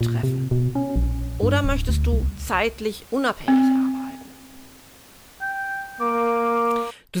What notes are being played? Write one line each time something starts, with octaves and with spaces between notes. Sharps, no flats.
A#2
C3
B2
C#4
A#1
G2
D1
D2
C2
C4
G5
A#3 D6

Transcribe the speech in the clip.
treffen? Oder möchtest du zeitlich unabhängig arbeiten? Du